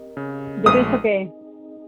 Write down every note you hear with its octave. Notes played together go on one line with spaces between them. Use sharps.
C#3
A#1 G#3 A3 D#6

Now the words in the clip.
yo pienso que,